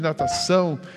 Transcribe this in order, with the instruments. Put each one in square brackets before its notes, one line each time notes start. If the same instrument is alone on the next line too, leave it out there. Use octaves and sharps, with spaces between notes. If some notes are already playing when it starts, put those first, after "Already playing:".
[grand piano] F5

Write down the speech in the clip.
natação,